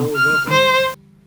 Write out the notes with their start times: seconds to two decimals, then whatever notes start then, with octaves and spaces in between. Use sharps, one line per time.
0.16 F6
0.49 C5